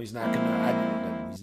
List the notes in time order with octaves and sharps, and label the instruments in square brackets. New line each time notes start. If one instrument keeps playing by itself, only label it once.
[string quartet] F3 G#3 A#3 C4 E4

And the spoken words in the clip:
he's not gonna. I didn't. He's